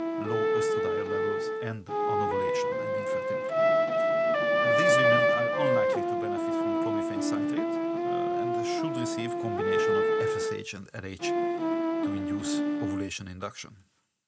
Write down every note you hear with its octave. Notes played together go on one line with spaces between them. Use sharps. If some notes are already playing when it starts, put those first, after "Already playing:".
Already playing: E4
A4
A4
G#4
B4
C5
E5
E5
D5
C5
F4
E4
D4
E4
F4
E4
F4
A4
F4
E4
D4
D4